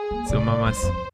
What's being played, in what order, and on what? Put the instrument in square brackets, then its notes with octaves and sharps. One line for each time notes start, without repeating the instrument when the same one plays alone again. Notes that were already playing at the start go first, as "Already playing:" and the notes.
Already playing: [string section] G#4
[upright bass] A#3
[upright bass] C3 [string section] D5
[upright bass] G#2
[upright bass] G2 [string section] C5
[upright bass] F2